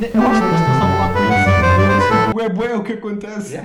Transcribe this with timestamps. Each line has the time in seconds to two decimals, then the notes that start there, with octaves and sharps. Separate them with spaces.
0.14 A3
0.19 B3 G4
0.29 A3 G4
0.40 F#3 A4
0.51 E3
0.67 C3
0.82 F#2
1.15 G2 B4
1.25 A2
1.30 F#5
1.36 G2
1.46 F#2 D5
1.57 E2
1.62 C5
1.67 F#2
1.78 G2 D5
1.88 C5
2.00 B4
2.10 A2 A4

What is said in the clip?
Eu acho que nesta eles estavam lá com o icozinho deles, Yeah. tipo, é bué o que acontece.